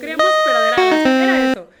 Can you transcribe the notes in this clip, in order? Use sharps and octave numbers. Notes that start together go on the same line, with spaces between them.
D#5
F#4
D#4
C4